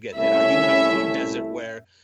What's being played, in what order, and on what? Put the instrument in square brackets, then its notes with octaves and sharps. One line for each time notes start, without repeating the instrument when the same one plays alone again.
[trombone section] C2 A3 E4 [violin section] C#4 E5